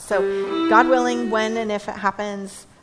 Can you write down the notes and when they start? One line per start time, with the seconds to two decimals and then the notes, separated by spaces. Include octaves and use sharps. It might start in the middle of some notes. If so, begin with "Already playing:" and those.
0.11 G3
0.47 E4
1.07 F#4